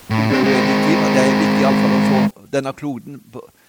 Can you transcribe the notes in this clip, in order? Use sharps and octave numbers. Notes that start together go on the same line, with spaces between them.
A2
C4 D4
G#3 C4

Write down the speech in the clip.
om du er uenig i klima. Det er viktig iallfall å få denne kloden på